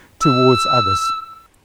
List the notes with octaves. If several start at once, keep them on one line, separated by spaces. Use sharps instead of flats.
E6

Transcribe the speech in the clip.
towards others.